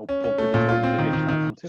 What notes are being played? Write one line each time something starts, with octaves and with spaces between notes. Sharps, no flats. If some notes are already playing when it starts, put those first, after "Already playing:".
C#4
C#4
A3
A#2
F4
C4
D#3
D#3
D#3